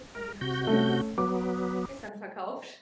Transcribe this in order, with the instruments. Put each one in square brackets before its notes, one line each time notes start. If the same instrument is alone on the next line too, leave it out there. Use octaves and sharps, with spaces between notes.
[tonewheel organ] A#4
C3 F#4 G6
[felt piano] A3 C#4
[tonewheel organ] F#3 B3 [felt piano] D6